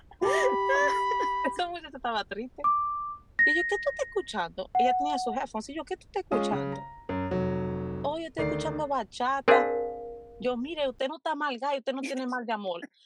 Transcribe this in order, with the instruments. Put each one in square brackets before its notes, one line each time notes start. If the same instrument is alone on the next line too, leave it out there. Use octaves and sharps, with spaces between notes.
[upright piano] G4 D6 [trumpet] B5
[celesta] D6
A#6
F#5
[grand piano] G#3 C#4 F4 D#6
C#3
A#5
F#2
F1 F#3 F#4
D2 D#3 D5 C7
[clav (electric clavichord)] C4 D4 G#4 [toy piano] A#4 F5